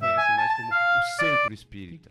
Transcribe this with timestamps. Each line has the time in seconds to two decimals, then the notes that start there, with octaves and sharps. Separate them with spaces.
0.02 E5
0.18 G#5
0.38 A5
0.50 A5
0.72 F5
1.19 D5